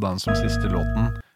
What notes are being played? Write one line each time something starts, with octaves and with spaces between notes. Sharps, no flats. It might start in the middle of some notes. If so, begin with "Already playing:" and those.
G#1 A#3 E5 D#6 G#6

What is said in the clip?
den som siste låten,